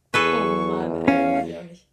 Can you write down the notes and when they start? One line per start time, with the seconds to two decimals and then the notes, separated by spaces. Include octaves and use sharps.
0.14 E2 G#4 A4 B4 C#6
1.08 C#4 F5